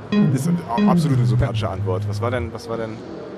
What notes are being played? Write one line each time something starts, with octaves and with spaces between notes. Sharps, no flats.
G#3
D#3
B2
C#3
F3
G#3
F3
D#3
B2
A#2
G#2
F#2
G#2
F2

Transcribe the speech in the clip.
Ist absolut eine sympathische Antwort. Was war denn, was war denn,